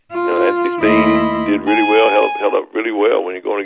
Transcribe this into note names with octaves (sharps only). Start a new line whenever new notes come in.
F4
D#2 A3 E4 D#5 B5 C6
G#5